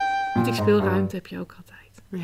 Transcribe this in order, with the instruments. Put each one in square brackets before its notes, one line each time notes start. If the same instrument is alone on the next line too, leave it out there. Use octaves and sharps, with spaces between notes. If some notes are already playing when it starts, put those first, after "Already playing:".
Already playing: [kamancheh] G5
[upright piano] A#2
G#2
G2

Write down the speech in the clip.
Want die speelruimte heb je ook altijd.